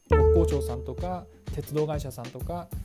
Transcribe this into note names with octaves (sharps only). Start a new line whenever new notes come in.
D#2 A4